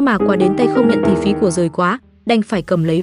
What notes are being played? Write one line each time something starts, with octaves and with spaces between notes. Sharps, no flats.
G#2 G#4
D#3 G4
D#3 G4
A#4
G#2
A#4
E2 A#4
D#3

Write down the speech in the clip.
mà quà đến tay không nhận thì phí của rời quá, đành phải cầm lấy